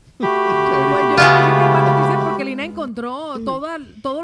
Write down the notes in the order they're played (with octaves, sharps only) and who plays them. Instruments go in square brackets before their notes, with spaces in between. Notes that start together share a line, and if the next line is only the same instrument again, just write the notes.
[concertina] A3 F#4 B5 [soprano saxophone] G4
[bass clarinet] C#3 [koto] G#3 B3 F4